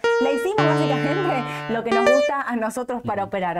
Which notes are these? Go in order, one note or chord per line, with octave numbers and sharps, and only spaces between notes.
A#4
D3
G4
D5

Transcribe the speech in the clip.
La hicimos básicamente lo que nos gusta a nosotros para operar.